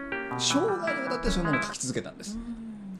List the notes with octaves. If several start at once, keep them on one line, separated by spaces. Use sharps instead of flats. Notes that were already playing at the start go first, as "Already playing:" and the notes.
Already playing: C#4
A#3 G4
B2
E3
G3
A#3 E4
E3
C#4
G#3
E4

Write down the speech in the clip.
すよ生涯にわたってそういうものを書き続けたんです。